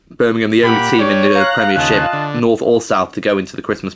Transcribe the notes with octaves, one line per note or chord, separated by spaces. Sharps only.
A#2 G4 F#5 B5
G3 D4 C#5
F5 A#5 F#6
D#2 C#3 F4 D#5 A5
D3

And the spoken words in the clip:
Birmingham, the only team in the Premiership, North or South, to go into the Christmas